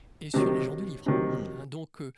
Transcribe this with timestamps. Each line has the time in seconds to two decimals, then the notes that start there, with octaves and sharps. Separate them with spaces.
0.34 C3 D#3 F#3
1.06 C3 D#3 F#3